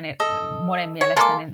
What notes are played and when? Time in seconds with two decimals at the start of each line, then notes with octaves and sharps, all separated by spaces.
0.20 A4 D#5
1.01 C#5
1.16 G#3 A#3 A4 C6 D6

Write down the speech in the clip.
ne, monen mielestä ne,